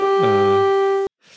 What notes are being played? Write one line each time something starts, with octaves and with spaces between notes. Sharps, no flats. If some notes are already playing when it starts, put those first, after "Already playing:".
Already playing: G4